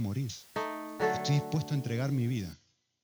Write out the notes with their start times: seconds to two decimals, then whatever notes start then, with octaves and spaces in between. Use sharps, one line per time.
0.56 A3 D#4
1.00 D3 F#3 A3 A4